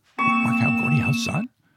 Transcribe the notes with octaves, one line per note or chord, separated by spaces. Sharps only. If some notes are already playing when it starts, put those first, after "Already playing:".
A#3 C4 C#6 E7